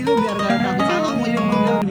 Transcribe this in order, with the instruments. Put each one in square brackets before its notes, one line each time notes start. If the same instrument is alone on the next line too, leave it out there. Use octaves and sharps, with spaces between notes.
[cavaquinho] A#4
B4
C#5
D#5
[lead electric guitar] A#3 [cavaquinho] F5
[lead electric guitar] A#3
B3
[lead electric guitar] C#4 [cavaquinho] D#5
[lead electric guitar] F4
D#4
[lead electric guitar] C#4 [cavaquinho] D#5
[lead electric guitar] B3
A#3
[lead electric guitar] G#3 [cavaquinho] C#5
[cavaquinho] B4
A#4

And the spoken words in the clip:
lu biar nggak takut salah ngomong jadi ngomong bilang di